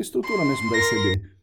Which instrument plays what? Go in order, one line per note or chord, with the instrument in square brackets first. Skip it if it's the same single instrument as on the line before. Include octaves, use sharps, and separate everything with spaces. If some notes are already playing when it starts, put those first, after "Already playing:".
[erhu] C6
[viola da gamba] A#4 [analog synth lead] A#6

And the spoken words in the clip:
estrutura mesmo da ECD.